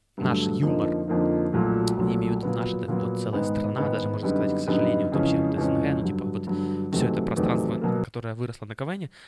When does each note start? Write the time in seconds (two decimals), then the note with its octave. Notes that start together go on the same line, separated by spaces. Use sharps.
0.18 G2 D3 F#3 A3
0.62 F2 D3 F3 A#3 D#4
1.08 F2 D3 F3 A#3 D#4
1.52 B1 A#2 F#3 A3
1.97 B1 A#2 F#3 A3
2.43 A#2 F#3 B3
2.88 A#2 F#3 B3
3.33 G#2 D#3 G#3 B3
3.77 G#2 D#3 G#3 B3
4.23 F#2 D3 G3 B3 D#4
4.67 F#2 D3 G3 B3 D#4
5.12 F2 C#3 E3 G#3 C#4
5.57 F2 C#3 E3 G#3 C#4
6.02 G2 D3 F#3
6.47 G2 D3 F#3
6.92 E2 C3 D#3 F#3 A3
7.36 E2 C3 D#3 F#3 A3
7.81 B2 F#3 A#3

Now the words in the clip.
Наш юмор я имею в виду наш, это вот целая страна, даже можно сказать, к сожалению, вот вообще вот СНГ, ну типа вот все это пространство, которое выросло на КВН,